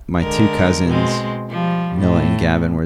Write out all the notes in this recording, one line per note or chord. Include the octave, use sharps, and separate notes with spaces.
D3 G#3 A#4
B2 G#3 C4
F3 G3
A2